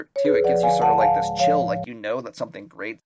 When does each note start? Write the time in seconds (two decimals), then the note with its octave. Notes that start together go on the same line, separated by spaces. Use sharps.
0.16 C#5
0.25 D2 G#4 B4
0.44 F3 D5 F#5
0.63 D3 F5 G#5
0.82 D2 F#5 A5
1.01 A2 F5 G#5
1.20 G#3
1.39 F3 C#5 F5
1.58 A2